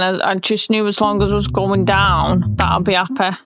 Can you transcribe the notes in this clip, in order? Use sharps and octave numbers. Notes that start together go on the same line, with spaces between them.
C#4
C#2
C#2
B2
A#2
E1
C#2
A#2
G#2
E2
E3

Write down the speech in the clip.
I, I just knew as long as I was going down, that I'd be happy.